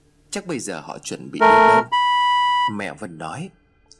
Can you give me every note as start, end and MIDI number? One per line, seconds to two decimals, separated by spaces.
1.41 1.79 57
1.41 1.79 70
1.92 2.67 83